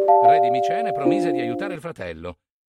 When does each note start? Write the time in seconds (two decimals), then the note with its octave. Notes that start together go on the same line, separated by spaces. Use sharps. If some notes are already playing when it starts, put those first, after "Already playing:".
Already playing: G4 D5
0.08 F5 A5
0.25 F5
1.05 D4 F4 C5